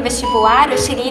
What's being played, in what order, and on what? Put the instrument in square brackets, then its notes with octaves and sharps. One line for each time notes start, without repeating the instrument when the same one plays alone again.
[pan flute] B5
G#4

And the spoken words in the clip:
vestibular, eu cheguei